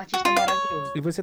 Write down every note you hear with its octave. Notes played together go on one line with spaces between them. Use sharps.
F#4
F4
F5
C#5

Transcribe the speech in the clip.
artista maravilhoso. E você